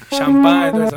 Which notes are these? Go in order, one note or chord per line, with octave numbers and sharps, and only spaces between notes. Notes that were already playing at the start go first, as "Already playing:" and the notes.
C#4
C#4
A3